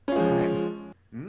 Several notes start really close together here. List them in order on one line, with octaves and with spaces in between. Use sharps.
C#4 F4 G#3 F3